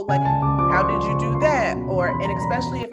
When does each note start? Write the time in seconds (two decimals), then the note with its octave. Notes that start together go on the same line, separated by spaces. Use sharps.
0.08 C#3 G#5
0.25 C#2 A5
0.42 C#2 D6
0.58 F3 D6
0.70 C6
0.75 F3 C#6
0.92 F3
1.09 C#2 C#6
1.25 C#3
1.35 C6
1.42 F#3 B5
1.59 F#3
1.75 B2
1.92 E2
1.99 C6
2.08 E2 B5
2.25 F#3 A#5
2.37 A#5
2.41 F#3 B5
2.58 B2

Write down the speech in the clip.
like how did you do that? Or and especially if